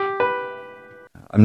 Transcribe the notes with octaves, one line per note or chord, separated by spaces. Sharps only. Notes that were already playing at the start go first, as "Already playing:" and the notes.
Already playing: G4
B4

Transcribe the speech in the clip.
I'm